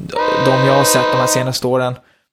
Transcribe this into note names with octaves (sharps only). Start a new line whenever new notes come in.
D#4 B4 C5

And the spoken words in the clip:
de jag har sett de här senaste åren,